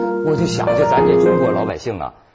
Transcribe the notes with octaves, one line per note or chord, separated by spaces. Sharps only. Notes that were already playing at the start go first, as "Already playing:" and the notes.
Already playing: G3 A#3 F4 A#4
A#2 F3 G#3
D5
A#4
F3 C4 F4 G#4 A#4
C5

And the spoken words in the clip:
我就想着咱这中国老百姓啊，